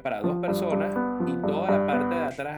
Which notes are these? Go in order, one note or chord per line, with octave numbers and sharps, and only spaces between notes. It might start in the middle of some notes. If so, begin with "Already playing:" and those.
F3
G2
G2
B3
F3
G2
G2
B3